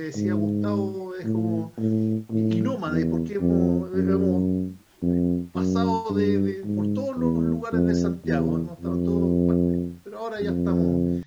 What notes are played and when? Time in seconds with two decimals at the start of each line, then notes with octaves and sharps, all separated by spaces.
0.16 G#2
1.24 A2
1.79 A2
2.32 A2
2.87 E2
3.41 F2
3.95 F#2
5.03 F2
5.55 F#2
6.09 G2
6.64 G#2
7.17 E2
7.72 F2
8.25 E2
8.80 F2
10.42 F2